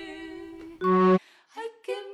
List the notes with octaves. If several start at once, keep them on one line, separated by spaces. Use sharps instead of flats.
F#3 F#4 C#6